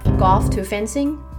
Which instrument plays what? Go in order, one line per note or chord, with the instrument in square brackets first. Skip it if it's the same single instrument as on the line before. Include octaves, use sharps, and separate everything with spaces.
[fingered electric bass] G#1 C#2 G#2 C3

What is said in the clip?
golf to fencing,